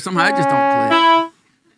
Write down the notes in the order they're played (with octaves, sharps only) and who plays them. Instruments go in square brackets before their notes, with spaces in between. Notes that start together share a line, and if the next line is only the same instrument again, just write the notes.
[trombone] C#4
[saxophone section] E4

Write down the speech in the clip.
somehow just don't click.